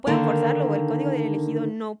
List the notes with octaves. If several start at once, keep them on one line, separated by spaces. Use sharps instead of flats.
D3 D#3 A#3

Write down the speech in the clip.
pueden forzarlo o el código del elegido no